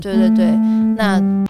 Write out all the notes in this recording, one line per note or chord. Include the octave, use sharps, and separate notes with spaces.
A3
G3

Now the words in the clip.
对对对，那